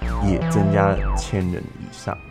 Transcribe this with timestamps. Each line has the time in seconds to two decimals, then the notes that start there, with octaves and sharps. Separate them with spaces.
0.02 A#1
0.41 E3
0.96 G1